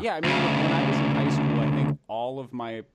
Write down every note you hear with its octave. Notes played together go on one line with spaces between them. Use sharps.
D2 C#3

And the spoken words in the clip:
Yeah, I mean, when, when I was in high school, I think all of my